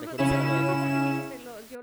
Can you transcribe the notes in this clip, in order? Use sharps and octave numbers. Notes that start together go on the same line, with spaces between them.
C#3 C#4 E4 E7